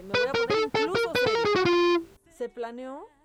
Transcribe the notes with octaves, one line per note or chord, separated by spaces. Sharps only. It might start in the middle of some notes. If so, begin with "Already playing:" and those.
B4
A#4
G#4
A4
A4
A#4
B4
A4
A#4
G#4
F#4
F4